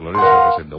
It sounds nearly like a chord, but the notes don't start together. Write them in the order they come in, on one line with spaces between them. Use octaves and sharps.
C6 F#5 A#4 F5